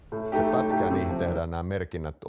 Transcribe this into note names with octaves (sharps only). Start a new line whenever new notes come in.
A2
A3 D#4 G4
A2
A3 D#4 G4
C3
F3 C4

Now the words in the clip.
se pätkää, niihin tehdään nämä merkinnät.